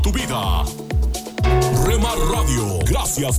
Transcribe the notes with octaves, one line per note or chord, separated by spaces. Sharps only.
D2
A2 C3 F#4
D#3